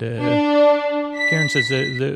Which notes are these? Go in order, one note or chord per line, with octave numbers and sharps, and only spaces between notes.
D4
B6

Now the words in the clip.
uh, Karen says the, the,